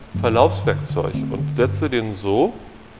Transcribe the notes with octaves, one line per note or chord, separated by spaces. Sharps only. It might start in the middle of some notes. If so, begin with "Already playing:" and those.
G2 F3 A3
G2
D3
D3
D3 A3 C4
D3
G2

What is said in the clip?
Verlaufswerkzeug und setze den so,